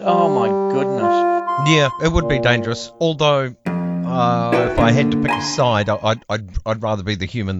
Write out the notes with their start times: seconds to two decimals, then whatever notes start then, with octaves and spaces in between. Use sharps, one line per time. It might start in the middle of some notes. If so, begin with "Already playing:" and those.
0.05 G3
1.01 F4
1.47 C6
2.17 A#2
3.66 F2
4.52 E4 F#4 B4 G5 A5
4.78 D3 A#3
5.28 G#5 A#5 C6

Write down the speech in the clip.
Oh my goodness. Yeah, it would be dangerous. Although, uh, if I had to pick a side, I'd, I'd, I'd rather be the human